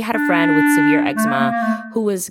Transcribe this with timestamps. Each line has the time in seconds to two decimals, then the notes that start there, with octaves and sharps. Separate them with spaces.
0.14 D4
1.16 A3
1.28 A#3
1.39 A#3
1.51 A#3
1.62 A3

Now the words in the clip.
had a friend with severe eczema who was